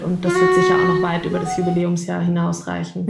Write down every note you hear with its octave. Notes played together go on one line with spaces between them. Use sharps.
F4
F#4
G#4
F#5
F#5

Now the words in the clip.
Und das wird sicher auch noch weit über das Jubiläumsjahr hinausreichen.